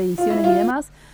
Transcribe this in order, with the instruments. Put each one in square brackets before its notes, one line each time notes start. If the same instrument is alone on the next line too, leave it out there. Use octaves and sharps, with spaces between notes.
[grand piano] F4
E4
F4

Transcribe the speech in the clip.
ediciones y demás.